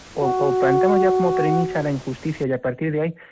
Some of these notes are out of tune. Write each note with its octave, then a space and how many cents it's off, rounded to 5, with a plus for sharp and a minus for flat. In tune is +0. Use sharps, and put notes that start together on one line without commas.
F#4 +5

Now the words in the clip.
o, o plantamos ya como premisa la injusticia y a partir de ahí